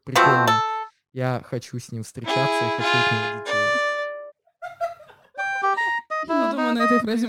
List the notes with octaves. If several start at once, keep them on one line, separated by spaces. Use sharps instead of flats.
B2 F3 A3 C4
A4
E4 G#4
F4 G#4
D5
G5
G4
A#5
D#5
E4
D#4
D#5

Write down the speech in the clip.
прикольно. Я хочу с ним встречаться и хочу от него детей. Ну, думаю, на этой фразе